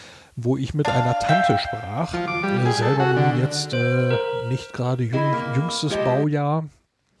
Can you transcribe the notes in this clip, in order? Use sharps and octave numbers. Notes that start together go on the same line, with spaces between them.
D4 F5
E5 F5 G5
F3
D6
G3
G#4
A4
F#4
D3
C5
A#4
E3 C4 E4 G#4 D#5
A#3
F3 G#3 G4 C5 D#5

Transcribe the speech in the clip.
wo ich mit einer Tante sprach, äh, selber nun jetzt äh, nicht gerade jüng, jüngstes Baujahr,